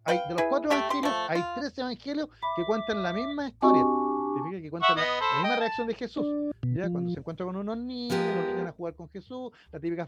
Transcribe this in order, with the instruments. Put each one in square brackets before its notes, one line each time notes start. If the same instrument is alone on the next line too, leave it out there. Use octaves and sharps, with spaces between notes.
[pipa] B4 F5 G5
E4 G#4 B4
A3 G4 E5 G5
G4 C6
F3 A3
F4
[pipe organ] E5 D6 [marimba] B5
[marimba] C4 F#4 D#5 [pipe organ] D4 G4 [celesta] G#5 C#6
[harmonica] E5 F#5 C#6
B3 D#5
A4 C5 B5
D#5 G5
A5
[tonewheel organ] D4
B2
F3
[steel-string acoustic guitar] F3 G#3 B3 G4 A#4